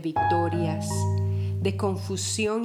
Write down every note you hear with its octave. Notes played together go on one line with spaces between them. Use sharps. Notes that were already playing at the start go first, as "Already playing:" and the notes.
G2 G#5
D#3 G#3
G2